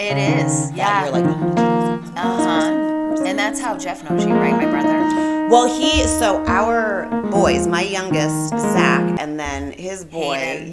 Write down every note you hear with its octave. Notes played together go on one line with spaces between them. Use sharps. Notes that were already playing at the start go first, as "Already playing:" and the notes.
C#3
D#3
F3
D#3
F3
A#3
A#3
D#4
D#4
D#4
C#4
F3
G#3
A#3
G#3
A#3
D#4
D#4
D#4
D#4
D#4
D#4
A#3
A#3
G#3
F3
F3
D#3
A#3
G#3
F3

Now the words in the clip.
It is. that Yeah. you're like, oh, did you know so and so? This Uh-huh. person, that person. and that's how Jeff knows you, right, my brother? Well, he so our boys, my youngest Zach, and then his boy, Hayden.